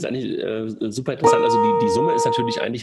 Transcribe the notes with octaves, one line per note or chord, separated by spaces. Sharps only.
A#4 D#6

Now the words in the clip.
es eigentlich äh, super interessant. Also die, die Summe ist natürlich eigentlich